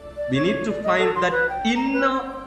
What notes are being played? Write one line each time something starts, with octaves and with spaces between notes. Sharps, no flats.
D5
C#5
C#5
D5
D#5
A4
C6
B4
G5
A#5
B4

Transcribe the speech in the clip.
we need to find that inner